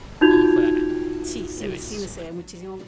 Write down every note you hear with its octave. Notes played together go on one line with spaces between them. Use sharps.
D#4 F4 F#4 G6 G#6 F7